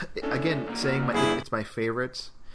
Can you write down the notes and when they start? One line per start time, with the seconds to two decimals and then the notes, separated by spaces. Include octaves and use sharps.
0.23 A2 C#4 D4 A4
0.67 C2 A#3
0.82 B3 F#4 F6
1.14 G1 G2 E4 G#4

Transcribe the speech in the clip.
again, saying my it, it's my favorite.